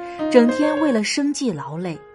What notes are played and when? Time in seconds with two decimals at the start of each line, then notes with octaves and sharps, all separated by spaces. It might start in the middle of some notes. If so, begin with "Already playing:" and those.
Already playing: F4
0.19 D#4
0.49 C5
0.62 C#5
0.77 C#5